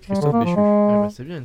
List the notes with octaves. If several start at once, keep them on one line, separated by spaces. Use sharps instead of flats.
G3
D3
A#3
F3
G#3